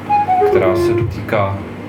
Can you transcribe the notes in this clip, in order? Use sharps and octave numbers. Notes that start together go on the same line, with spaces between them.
G#5
F#5
G#4
F#4
F4